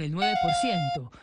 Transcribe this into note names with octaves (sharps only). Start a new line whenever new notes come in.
F#5
F5
F5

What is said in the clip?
el 9%.